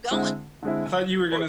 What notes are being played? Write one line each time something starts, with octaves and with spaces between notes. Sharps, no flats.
D3 G#3 C4 E4
D3 G#3 C4 E4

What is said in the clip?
going. I thought you were gonna